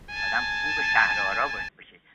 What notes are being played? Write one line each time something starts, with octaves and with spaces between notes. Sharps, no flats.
G#5 A5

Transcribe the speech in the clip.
آدم خوب شهرآرا باشه.